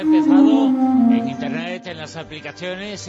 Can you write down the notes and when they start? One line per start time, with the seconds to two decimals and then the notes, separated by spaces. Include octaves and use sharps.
0.01 D#4
0.25 C#4
0.48 C4
0.68 C#4
0.72 C4
0.96 A#3